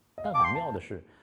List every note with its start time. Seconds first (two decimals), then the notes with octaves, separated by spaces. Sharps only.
0.18 D#5
0.24 F5
0.34 A5 D6
0.40 G5 C6
0.55 A5